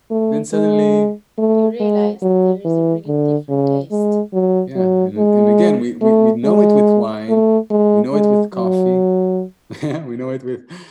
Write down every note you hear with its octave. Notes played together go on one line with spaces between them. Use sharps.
A3
G#3
A3
G#3
F#3
E3
D3
C#3
G#3
F#3
F#3
G#3
A3
G#3
A3
G#3
G#3
F#3